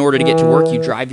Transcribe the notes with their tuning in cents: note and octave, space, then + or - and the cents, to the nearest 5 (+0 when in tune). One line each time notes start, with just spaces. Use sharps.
E3 -25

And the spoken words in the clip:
order to get to work, you drive